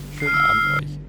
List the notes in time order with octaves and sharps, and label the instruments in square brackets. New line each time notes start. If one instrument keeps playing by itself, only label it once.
[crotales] C7
F6
E6